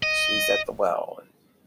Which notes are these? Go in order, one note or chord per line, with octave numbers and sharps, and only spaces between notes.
D#5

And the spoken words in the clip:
She's at the well,